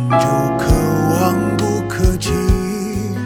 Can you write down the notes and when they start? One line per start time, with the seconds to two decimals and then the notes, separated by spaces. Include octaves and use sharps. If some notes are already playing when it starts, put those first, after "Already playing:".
0.10 A1 F#3 F4 E5 G#5 D6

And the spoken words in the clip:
究可望不可及。